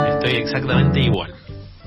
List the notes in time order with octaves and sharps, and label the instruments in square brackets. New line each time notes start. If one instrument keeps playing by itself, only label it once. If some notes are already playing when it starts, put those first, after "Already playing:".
Already playing: [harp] D3 A3 C#4 E4 [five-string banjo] D5 F#5
[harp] E2 C#3 F#3 C#4 E4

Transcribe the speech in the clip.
Estoy exactamente igual.